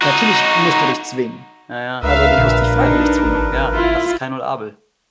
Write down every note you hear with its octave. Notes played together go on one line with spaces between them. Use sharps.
D#4 F#4
C#2 G2 A#4 B4 E5 F5
A#1 A#2
D4 D#4
G#1
E4 F4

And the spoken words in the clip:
natürlich musst du dich zwingen, Ja, aber du musst dich freiwillig zwingen. ja, und das ist kein Null Abel.